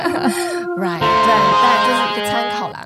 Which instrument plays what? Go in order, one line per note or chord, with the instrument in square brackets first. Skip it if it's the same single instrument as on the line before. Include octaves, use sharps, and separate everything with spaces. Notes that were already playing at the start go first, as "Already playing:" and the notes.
[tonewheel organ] F4
[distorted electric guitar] D3 A3 [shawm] C5 [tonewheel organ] F5 A#5
[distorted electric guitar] G#4 D#5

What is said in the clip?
，Right，但但就是一个参考啦。